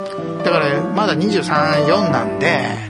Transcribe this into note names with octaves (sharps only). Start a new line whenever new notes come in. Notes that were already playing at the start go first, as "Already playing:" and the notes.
Already playing: G3 D5
E3
D5
G#2 C#5
F3
G#2
F3
G2 D5
D5
G2
E5
G3
D3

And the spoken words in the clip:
だから、まだ23、4なんで、